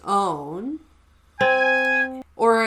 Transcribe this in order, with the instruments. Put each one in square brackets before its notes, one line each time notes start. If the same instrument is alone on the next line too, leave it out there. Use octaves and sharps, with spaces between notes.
[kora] C4 [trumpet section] G#5